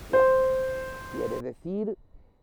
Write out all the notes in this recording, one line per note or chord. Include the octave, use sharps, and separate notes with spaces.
C5